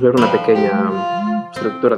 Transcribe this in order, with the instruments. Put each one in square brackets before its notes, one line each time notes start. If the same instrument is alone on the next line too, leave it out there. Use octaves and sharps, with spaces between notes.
[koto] F3 G3 [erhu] B4
[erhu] G4
F4
[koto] C4